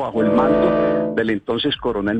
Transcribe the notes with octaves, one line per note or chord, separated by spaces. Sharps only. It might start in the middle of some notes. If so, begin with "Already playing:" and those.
D2 E3 A3 D#4 B4 D5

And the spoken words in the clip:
bajo el mando del entonces coronel